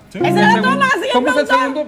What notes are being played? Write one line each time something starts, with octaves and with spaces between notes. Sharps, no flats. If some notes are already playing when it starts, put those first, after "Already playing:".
C#3 G3 F4